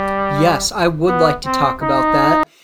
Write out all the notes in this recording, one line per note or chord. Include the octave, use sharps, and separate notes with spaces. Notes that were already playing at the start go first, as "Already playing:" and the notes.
Already playing: G3
B3
C4
D#4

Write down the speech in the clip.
Yes, I would like to talk about that.